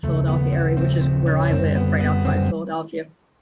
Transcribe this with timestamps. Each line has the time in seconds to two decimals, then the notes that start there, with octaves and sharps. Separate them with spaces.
0.03 D#2 C#3 F3 A3
0.28 B3
0.52 C4
0.77 D#2 C#3 F3 C4
1.01 C4
1.26 C#4
1.50 F#2 D3 G3 C4
1.75 B3
2.00 B3
2.25 F#2 D3 G3 C4